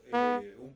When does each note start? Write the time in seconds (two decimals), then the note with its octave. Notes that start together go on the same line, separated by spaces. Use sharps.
0.13 B3